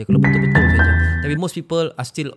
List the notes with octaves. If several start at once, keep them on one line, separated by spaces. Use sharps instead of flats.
C#3 G3
B6
E2 A6
G6